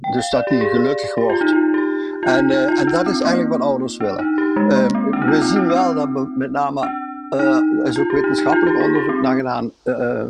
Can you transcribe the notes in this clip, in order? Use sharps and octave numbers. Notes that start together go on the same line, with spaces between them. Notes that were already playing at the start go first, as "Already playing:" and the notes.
G5
F5
D5
G4
G#4
G4
F4
D#4
F4
G4
F4
D#4
D#4
F4
D4
C4
A#3
D4
D#4
G4
G#3
A#3
C4
D4
D#4
F4
C4
D4
C4
D4
D#4
F4
G4
D#4
D#4
F4
G4
G#4
G4
C4